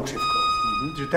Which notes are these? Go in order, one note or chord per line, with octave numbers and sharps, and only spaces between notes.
D#6